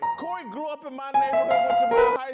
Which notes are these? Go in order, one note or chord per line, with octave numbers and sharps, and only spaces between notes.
A#5
G#5
E5
F5
F5
A#4
B4